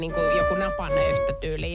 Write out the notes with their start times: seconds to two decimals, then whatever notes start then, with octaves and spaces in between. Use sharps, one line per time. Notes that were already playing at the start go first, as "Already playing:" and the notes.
0.12 D5
0.89 C#5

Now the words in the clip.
niin joku napannöyhtä tyyli